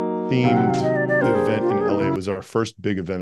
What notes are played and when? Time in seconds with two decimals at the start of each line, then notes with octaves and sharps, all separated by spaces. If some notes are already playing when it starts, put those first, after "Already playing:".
Already playing: F#3 A#3 D#4
0.44 C3 D#3 F#3 F5
0.57 F#5
0.70 F5
0.83 D#5
0.96 D5
1.08 D5
1.22 A#3 D4 G4 A#4 C5
1.35 G#4
1.61 F4
1.70 G4
1.81 G#4
1.90 D#4
2.00 C#3 E4